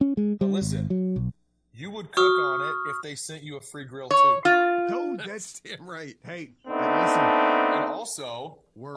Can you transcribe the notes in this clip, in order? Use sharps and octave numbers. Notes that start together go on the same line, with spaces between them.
C#4
G#3
G3
G#1
F#3
B1
F#4 C#6 D#6 F6
C#5
F4
A3 B3 C4 D4 D#4